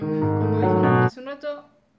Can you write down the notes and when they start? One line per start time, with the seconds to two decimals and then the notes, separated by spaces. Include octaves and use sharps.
0.01 D#3
0.22 G#2
0.41 A3
0.62 F#3
0.83 B2